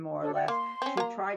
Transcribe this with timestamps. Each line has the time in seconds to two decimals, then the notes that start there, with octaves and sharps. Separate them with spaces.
0.21 D4 A4 C#5
0.34 D5 F#5 G5
0.48 A#3 C6
0.82 C4 C#4
0.97 A#3 A#5